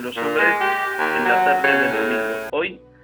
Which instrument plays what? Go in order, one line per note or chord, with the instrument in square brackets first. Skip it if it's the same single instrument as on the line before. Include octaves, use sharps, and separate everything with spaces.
[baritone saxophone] A#2
G#3
G4
D#2
F#3
C#3
A2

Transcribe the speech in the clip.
los hombres, en la tarde del domingo. Hoy,